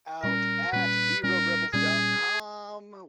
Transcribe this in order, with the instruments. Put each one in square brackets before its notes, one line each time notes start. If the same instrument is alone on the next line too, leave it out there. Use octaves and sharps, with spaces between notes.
[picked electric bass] A#2 G3 C#4 [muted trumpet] A#4
[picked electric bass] A#2 G3 C#4 [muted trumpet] B4
[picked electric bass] A#2 G3 C#4 [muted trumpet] A#4
[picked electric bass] A#2 G3 C#4 [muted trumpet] G#4